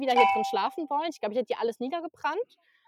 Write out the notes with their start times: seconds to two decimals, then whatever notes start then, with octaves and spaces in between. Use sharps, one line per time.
0.16 G5 B5 C#7 E7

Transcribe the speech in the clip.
wieder hier drin schlafen wollen. Ich glaube, ich hätte hier alles niedergebrannt.